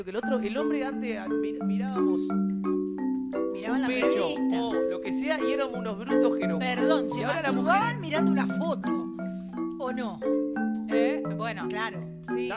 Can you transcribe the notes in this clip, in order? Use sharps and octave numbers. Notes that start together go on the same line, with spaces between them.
A3
D4 A4
A3
D4 A4
G3
D4 F#4
G3
D4 F#4
C4
E4 G4 B4 D5
C4
E4 G4 B4 D5
C4
E4 A4 C5
C4
E4 A4 C5
F#3
B3 D4 A4 C5
F#3
B3 D4 A4 C5
D3
G3 C4 G4
D3
G3 C4 G4
F#3
B3 E4
F#3
B3 E4
A3
D4 A4 C5
A3
D4 A4 C5
E3
B3 F#4
E3
B3 F#4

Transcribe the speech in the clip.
y que el otro? El hombre antes mirábamos Miraban un la pecho revista. o lo que sea y éramos unos brutos jeropas. Perdón, se Y ahora la masturbaban mujer- mirando una foto. ¿O no? Eh, bueno, Claro. Sí,